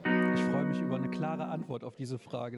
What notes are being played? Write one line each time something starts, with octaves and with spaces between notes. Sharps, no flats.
F#3 B3 D#4 F#4